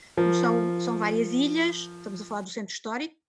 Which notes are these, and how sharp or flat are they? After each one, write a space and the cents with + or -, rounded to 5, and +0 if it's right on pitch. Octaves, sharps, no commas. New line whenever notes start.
F3 -10 A#4 +0